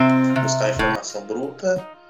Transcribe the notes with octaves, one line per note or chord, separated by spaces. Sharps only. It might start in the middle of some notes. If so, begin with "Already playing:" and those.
Already playing: C3 C4
C3
A2